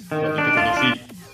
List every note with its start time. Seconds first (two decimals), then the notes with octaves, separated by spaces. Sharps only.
0.12 D#3
0.38 D4
0.57 F4
0.77 D4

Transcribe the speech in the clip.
cuando te conocí,